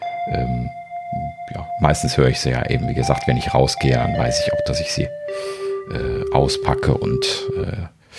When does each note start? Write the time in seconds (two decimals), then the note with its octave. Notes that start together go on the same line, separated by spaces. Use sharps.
0.02 F5
3.02 G5
3.13 F5
3.24 G5
3.40 G5
3.77 F5
3.86 D#5
3.96 F5
4.15 D5
5.28 G4